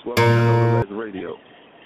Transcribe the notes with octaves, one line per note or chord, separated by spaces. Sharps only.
A#2